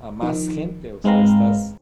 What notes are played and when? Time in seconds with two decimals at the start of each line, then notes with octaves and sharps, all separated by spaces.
0.22 D#3 F3
1.04 G#2 G#3 C4 B4 F5 A#5